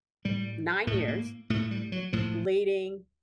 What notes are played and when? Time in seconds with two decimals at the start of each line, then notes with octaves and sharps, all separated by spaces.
0.25 A2 G3
0.87 A2 A3
1.08 A#3
1.50 A2 A3
1.71 G3
1.92 F#3
2.13 A2 F3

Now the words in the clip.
Nine years, leading,